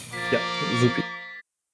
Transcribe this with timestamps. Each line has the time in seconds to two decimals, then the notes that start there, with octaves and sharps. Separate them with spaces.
0.13 F3 A#3 D6 A6 B6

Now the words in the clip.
Ja, super.